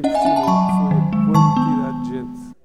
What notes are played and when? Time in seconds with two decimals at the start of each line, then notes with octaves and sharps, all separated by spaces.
0.04 C#4 D#5 F#5
0.15 E5 G#5
0.22 F#5
0.25 C#4 E5 G#5
0.36 F#5 A5
0.43 B5
0.47 F#3 A5 C#6
0.69 F#3
0.91 D#3
1.13 G#3
1.34 D#3 A5 C#6
1.57 B3